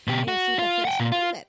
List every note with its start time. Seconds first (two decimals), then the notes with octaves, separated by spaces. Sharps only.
0.08 B2 G4
0.28 F#4
0.59 F4
0.85 F#5 G5
1.00 A#2
1.12 F4